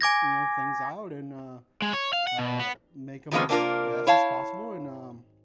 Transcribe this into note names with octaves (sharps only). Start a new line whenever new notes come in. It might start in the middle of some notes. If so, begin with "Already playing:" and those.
G#5 D6 G#6 A#6
G#3
C#5
F5
F#5
B2
B3
D#3 F3 G#3 A#3 B3 C#4
C3 A#3 D4 E4 F4 A#4
E4 C#5 F5 A5